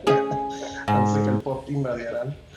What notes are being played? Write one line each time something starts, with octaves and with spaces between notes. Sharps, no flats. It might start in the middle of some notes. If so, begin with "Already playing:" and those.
C#4 G#4
G#2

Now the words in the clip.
antes de que el pop invadieran.